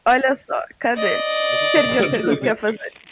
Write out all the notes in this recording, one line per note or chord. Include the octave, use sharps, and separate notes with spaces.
D5 D#5